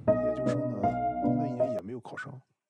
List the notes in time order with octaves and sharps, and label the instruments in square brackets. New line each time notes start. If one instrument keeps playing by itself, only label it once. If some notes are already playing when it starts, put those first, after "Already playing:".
[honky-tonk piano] B1 D#5
B2 B3 D4
B1 F5
B2 B3 D4
D#5